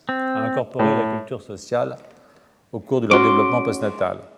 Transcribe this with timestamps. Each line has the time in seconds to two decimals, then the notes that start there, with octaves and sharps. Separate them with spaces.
0.09 C4
0.79 A2
3.11 C#4 F#4 C6 D6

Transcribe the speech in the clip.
à incorporer la culture sociale au cours de leur développement postnatal.